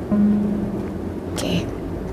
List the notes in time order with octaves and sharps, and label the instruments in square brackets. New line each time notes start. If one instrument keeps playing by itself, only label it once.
[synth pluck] G#3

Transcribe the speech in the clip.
Oke.